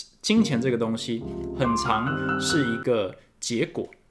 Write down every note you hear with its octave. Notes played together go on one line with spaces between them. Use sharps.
F#2 C#3 F#3 A#3
C#2 C3 F3 G#3
C6 D6
D#6 F6
G2 D#3 G3 C4 E6 F#6
E6 F#6
E6 F#6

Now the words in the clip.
金钱这个东西，很长是一个结果